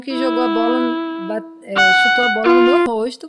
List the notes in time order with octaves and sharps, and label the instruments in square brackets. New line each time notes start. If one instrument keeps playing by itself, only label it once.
[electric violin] E4
F#5
F4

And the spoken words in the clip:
que jogou a bola, bat, é, chutou a bola no meu rosto,